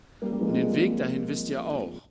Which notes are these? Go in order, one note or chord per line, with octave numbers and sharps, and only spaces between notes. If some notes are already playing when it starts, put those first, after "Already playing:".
G3 A#3
G3 A#3
F3 G#3
G#3 C4
G3 A#3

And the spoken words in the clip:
Und den Weg dahin wisst ihr auch.